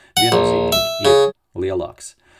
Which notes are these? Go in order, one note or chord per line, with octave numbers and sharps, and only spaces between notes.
F#5
A#1
E5
C#3